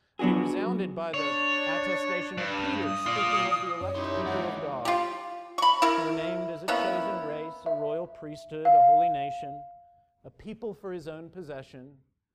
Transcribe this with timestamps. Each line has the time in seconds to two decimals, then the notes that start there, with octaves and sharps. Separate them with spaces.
0.19 F#3 B3 D4 F#4 G#4
1.14 D4 C#5
2.38 G2
2.83 D#6
3.06 F4 D5
3.81 F#2 C#5
3.95 G3 D#4 E4 G4 C6
4.26 G#2 E3 C#5 F#5
4.85 F4 G4
5.58 B5 C#6
5.82 E4 A#4
6.68 A#3 B3 C#4 E4
7.66 E5
8.65 F5